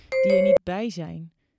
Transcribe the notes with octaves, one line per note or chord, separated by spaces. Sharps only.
C5
C#5